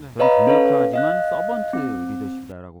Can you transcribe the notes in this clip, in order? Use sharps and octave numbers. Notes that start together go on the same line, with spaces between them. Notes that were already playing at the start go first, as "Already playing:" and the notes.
B4 C#5 D#5 F5 A#5 B5
C#4 A4 B4 C#5 F5
D#5 F5 F#6
C4